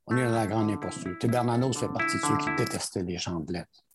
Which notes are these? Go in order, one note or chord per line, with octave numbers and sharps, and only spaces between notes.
A3
E4
D3
E4
E4
E4
A4
D3
E4
D3
E4